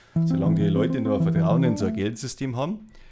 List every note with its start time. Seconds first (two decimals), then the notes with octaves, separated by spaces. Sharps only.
0.16 E3
0.30 C4
0.45 E3
0.60 E3
0.76 C4
0.90 C4
1.05 C4
1.20 E3
1.36 E3
1.51 E3
1.65 D4
1.80 A3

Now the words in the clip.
Solange die Leute nur Vertrauen in so ein Geldsystem haben,